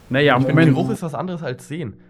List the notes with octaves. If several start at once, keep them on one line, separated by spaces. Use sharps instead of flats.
C3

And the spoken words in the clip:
Naja, ich Moment. Geruch ist was anderes als Sehen.